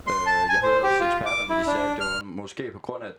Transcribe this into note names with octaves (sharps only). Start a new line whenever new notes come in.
C6
A5
G#5
C5
G4
F4
D6
E4
D4
F6